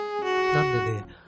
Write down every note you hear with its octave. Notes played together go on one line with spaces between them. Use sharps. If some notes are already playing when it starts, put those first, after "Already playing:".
Already playing: G#4
F#4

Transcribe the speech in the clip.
なんでね、